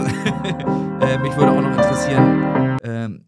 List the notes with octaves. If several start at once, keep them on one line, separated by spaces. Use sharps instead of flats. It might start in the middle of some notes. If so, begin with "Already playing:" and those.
Already playing: D#3 G3 C4
D#2
D#3 G3 C4
D#2 C5
D#3 G3 C4
D#2 D5
D#3 G3 C4
C3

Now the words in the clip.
ist. äh, mich würde auch noch interessieren, äh,